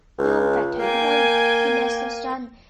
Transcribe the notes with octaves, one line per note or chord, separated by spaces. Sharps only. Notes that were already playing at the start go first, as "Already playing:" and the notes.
C#2
A#3 G5 G#5